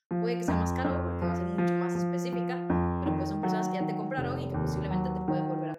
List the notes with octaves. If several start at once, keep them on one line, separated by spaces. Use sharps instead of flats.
F3
F2
F2
F3
F3
F3
F3
F2
D#3
F#3
D#3
F1
D#2
F#3
D#3